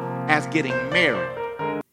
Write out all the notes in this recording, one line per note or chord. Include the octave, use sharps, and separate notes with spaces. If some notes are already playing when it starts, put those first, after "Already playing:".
Already playing: C3 F3 A#3
C5
D5
C5
A#4
D3 G#3 A#4